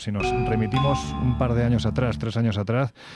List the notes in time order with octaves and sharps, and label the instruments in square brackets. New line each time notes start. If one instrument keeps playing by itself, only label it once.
[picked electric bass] G1 B2 [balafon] F#4 F#5
[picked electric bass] D2 C#4 [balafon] G5 C6
[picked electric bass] D2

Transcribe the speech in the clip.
Si nos remitimos un par de años atrás, tres años atrás,